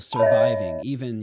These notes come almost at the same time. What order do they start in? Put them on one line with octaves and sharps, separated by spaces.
A5 B5 C#5 E5 D#5